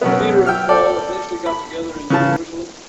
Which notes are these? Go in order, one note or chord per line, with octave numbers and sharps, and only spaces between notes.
F#2 B2 B3
G5 E6 F6
A4 D5
B5
C#3 E3 A5